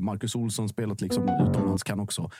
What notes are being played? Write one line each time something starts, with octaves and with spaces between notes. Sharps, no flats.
B3
F#5
F#1
G2